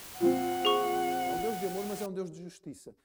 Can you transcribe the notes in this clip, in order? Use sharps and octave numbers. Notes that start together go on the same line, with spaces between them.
A#2 F3 C4 F#5
G#4 C#6